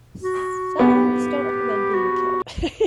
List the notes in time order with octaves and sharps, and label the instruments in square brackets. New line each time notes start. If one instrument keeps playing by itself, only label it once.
[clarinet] F#4
[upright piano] B3 [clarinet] G4
[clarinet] F#4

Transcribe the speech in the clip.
sucks. Don't recommend being a kid.